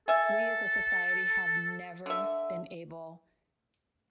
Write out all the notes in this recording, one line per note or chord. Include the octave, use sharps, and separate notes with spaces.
A4 E5 G#5
D3 E5